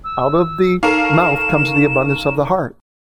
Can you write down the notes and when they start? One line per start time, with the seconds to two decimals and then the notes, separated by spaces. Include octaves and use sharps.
0.04 E6
0.83 D#4 A4 A#4 F5 A#5 C#6 E7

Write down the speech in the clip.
Out of the mouth comes the abundance of the heart.